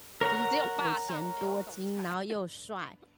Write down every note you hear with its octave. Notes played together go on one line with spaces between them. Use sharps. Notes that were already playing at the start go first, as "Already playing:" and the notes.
A#4 C#5 F#5 A#5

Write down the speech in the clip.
就是只有有钱多金，然后又帅，